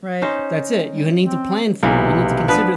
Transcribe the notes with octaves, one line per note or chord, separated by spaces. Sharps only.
C#4 D#4 C5
C4
B1 C3 E3 A#3
F3 B3 D4 B4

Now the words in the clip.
Right. That's it. You need to plan for it. You need to consider